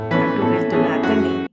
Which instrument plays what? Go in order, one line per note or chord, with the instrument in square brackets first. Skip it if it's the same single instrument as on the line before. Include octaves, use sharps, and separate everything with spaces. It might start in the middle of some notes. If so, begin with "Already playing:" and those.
Already playing: [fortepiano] A2
E3 A3 C#4 B4
A2 A4
E3 A3 C#4 G#4
F#2 F#4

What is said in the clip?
అంటూ వెళ్తున్న అతన్ని